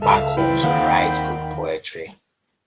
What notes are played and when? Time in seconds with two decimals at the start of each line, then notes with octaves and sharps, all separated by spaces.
0.02 C#2 A4 E5 F5
0.37 E3 C4 G5 B5
0.63 D#2 D#3 C5 F5 F#5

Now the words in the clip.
back home to write good poetry.